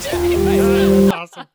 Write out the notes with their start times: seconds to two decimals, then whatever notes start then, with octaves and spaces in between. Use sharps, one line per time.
0.13 D#2 F4
0.36 D#3 G3 G4
0.57 D#2 C5
0.80 D#3 G3 C5